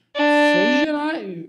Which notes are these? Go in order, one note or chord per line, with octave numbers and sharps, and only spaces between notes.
D4